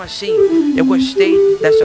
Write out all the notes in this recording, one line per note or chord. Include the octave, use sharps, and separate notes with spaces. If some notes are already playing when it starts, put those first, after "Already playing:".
A4
G4
E4
D4
C4
G4
E4
G4
A4